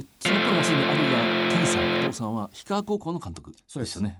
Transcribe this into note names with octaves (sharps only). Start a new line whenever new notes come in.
F3 A3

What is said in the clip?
で、その頃もすでにあるが健さん、お父さんは氷川高校の監督そうですよね。